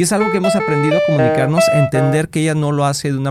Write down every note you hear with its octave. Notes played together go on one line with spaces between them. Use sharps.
A4
E5
A4
D5
D#3
E5
D#3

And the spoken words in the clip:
es algo que hemos aprendido a comunicarnos, entender que ella no lo hace de una